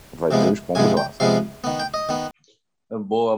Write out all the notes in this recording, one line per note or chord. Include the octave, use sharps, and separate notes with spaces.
C3 F3 G#3 B3
C3 F3 G#3 B3 G#5
G5
C3 F3 G#3 B3 F5
D#3 B3
G5
D#5
D#3 B3